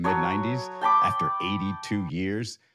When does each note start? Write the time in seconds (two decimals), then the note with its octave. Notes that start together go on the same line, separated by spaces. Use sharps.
0.04 F#3 C#5 A5 D#6
0.81 G5 A5 B5 D6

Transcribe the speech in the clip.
mid 90s after 82 years.